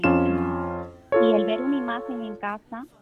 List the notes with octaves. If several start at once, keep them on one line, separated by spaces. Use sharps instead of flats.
F2 C#4 F4 E7
F4 A4 C#5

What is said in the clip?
Y, el, ver una imagen en casa,